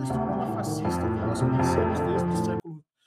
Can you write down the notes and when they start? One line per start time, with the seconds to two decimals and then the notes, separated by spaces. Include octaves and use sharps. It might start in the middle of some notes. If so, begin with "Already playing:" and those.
Already playing: C3
0.10 D2
0.29 G3
0.47 A2
0.66 D#3
0.85 F2
1.03 A2
1.22 A#1
1.41 C3
1.59 F2
1.78 A3
1.96 D3
2.15 F3
2.35 A2